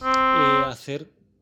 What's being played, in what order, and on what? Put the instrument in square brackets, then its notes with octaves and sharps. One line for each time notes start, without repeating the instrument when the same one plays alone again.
[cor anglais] C4